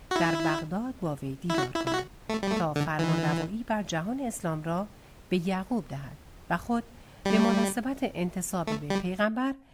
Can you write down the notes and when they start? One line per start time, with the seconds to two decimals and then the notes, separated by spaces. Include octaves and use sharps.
0.11 F#4
0.16 E4
1.50 E4
1.58 F#4
1.76 E4
1.87 E4
1.94 F#4
2.29 A3
2.43 G3
2.52 A3
2.76 D3
2.99 E3
7.25 G3
8.67 A3
8.90 G3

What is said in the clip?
در بغداد با وی دیدار کند تا فرمان روایی بر جهان اسلام را به یعقوب دهد و خود به مناسبت انتصاب به پیغمبر